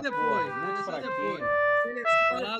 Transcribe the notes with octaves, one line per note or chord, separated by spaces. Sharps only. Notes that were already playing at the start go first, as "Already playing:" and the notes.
B4
G4
C5
D5
E5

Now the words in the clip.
depois. porra, muito seleção é fraquinho, depois. rapaz. Seleção Falar